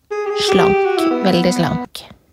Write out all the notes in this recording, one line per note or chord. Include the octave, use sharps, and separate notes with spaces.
G#4
G4
G#4
G4
F#4
E4
B3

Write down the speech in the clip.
slank. Veldig slank.